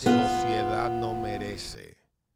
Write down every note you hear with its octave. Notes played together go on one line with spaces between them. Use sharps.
B3 F4